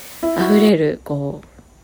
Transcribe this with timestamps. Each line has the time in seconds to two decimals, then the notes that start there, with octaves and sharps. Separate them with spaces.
0.23 E4
0.36 E4
0.41 F#4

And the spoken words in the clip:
う溢れるこう